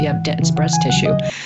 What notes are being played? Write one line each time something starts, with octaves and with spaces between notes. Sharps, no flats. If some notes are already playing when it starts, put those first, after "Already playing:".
Already playing: G#2 E3 F#5
D#2 C#3 E3
F#5
G#5
D#2 C#3 F#3 F#5
D#5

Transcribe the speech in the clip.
you have dense breast tissue.